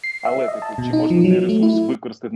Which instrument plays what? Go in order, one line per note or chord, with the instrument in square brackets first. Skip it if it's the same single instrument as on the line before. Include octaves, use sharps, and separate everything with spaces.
[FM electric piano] C7
E5
D#5
A5
B2
D#4
F3
F#3
A3
E4